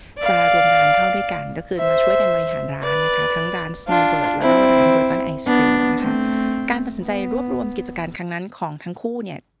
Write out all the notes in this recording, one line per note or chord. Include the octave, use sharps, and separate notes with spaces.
D5 F5
C5 E5
B4 D5
D4 F4
C4 E4
B3 D4
A3 C4
B3